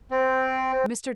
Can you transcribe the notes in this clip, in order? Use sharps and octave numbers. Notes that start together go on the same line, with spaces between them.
C4